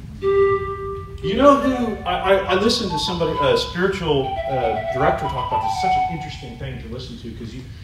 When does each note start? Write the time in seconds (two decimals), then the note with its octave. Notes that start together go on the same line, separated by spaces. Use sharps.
0.21 G4
1.22 G4
1.34 B4
1.47 C#5
1.59 D5
1.72 F#5
2.05 G5
2.22 B5
2.47 C#6
2.89 A5
3.06 B5
4.23 G5
4.35 E5
4.48 G5
4.61 F#5
4.74 E5
4.86 E5
4.98 G5
5.23 B5
5.36 B5
5.50 A5
5.61 G5
5.74 F#5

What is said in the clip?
You know who I, I, I, listened to somebody, a spiritual uh, director, talk about this. It's such an interesting thing to listen to because you